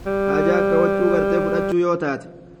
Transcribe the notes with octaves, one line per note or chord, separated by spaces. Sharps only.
G3